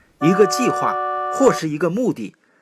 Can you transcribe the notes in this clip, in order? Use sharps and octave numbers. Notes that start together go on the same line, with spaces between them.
F#4 D5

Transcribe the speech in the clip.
一个计划，或是一个目的。